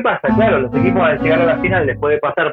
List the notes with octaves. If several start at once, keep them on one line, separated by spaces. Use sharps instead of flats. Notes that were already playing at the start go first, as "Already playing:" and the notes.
B1 A2 A3 B3
A#1 G#2 A#3 C4
C2 B2 B3 C#4
A#1 G#2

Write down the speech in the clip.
pasa? Claro, los equipos al llegar a la final, después de pasar